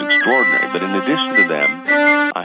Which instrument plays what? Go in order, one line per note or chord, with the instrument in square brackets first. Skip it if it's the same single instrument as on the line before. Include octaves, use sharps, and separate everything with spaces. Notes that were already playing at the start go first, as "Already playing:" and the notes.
Already playing: [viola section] D4
[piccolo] B6
G#6
[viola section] C4 [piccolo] B6
[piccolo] B6
C7
[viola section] D4 [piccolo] B6
[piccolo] C7